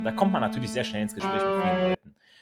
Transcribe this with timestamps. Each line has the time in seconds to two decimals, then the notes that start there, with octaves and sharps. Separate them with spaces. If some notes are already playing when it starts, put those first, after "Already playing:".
Already playing: A3
1.20 G3
1.58 F#3